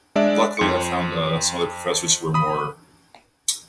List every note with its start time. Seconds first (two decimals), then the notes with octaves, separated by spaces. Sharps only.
0.16 G#3 D4 D5 E5
0.57 F2 C6 C#7
2.34 B5 D#6